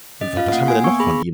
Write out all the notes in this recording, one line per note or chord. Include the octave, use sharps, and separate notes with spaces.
C#4 D#5
F4 F5
A#3 F#5
A#3 G#5
B3 C#6
G#4 B5